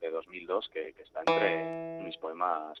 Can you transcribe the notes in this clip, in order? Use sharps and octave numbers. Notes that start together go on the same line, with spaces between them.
E3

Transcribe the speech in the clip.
2002, que, está entre mis poemas